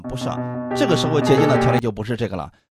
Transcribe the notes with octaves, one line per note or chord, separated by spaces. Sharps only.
B2
B2
B2
B2
B2 G4
B2
B2
B2
G#4
A#2 A4
A#2 G4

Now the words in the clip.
不是，啊这个时候洁净的条例就不是这个了。